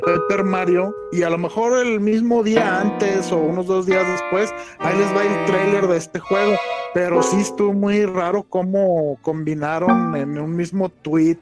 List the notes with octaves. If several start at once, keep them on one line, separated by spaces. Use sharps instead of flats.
G#4 B4 D#6
F3 A#3 B3 D#4
D4 F4
E3 D#4 G4 D5
B4 C#5 E5 F5 C#6 D#6
C4 F#4 G#4 A4 B4
A#3 G5 D6